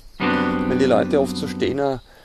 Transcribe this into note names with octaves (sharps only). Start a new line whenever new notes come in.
F#2 G3 B3 C4 D4 F#4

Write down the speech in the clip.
Weil die Leute oft so stehen, ah,